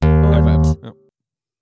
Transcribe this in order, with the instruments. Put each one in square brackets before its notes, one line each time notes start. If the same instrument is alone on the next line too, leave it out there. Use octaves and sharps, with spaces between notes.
[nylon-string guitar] D#2